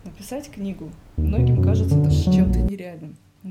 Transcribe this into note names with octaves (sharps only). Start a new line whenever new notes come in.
D#2
B2
F#2
D3
E2
F#3
A#1